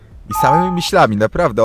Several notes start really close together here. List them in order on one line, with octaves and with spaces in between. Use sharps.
D#6 A5 G#5